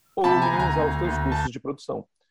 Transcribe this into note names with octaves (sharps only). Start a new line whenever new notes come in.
C3 A5 B5
G#5 A#5
D2
G#5 A#5
D2
D2
A5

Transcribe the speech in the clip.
ou minimizar os teus custos de produção.